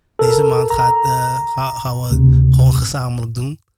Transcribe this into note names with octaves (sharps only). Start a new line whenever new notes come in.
A4 A#4
A#5
D2 C3